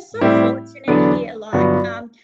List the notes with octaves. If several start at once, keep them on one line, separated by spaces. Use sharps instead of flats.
A2 G3 C4 E4 G4
E2 D3 F#3 B3 D4
G1 G2 F#3 B3 F#4